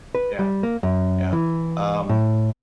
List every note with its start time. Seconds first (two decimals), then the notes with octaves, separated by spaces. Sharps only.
0.15 B4
0.39 G3
0.63 A#3
0.83 F#2
1.33 E3
2.09 A2